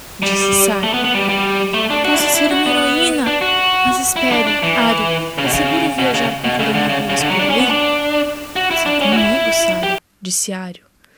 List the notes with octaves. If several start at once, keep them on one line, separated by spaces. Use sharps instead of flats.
G3
A3
B3
B3
G3
G3
A3
D4
F#4
E4
D4
E4
F#4
B3
D4
F#4
E4
D4
D4
E3
C#3
B2
C#3
B2
C#3
B2
C#3
D3
C#3
C#3
D3
F#3
D4
C#4
B3
D4
F#4
E4
D4
C#4
F#4
E4
G4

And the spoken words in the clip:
disse Sara. Eu posso ser uma heroína. Mas espere, Ario, é seguro viajar com coronavírus por aí? Só comigo, Sara, disse Ario.